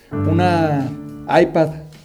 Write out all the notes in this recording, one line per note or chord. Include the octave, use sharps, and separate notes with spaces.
G2 D3 A3 D4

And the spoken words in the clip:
una iPad